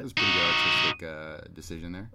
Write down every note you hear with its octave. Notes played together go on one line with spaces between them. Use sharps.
D#4 F#4